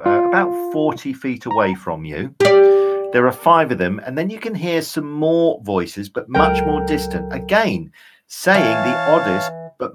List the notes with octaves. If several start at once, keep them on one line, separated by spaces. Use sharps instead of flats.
F4
A#5
G4 D5
C#2 F#3 A4 A#4 G5
E3 C#5 F5 A5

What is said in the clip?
uh, about 40 feet away from you. There are five of them, and then you can hear some more voices, but much more distant. Again, saying the oddest but